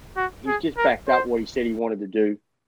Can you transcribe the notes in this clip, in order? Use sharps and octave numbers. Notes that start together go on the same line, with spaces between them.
F#4
G#4
A#4
C5